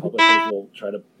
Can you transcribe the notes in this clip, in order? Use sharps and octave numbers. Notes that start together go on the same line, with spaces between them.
E4